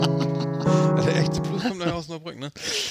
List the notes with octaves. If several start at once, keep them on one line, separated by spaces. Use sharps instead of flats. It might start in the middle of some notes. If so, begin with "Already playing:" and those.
Already playing: C#3 E3
D#3 F#3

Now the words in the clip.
Der echte Blues kommt nachher aus Neubrück, ne?